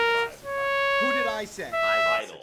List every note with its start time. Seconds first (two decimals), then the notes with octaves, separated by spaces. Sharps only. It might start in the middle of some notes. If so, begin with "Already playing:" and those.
Already playing: A#4
0.45 C#5
1.74 E5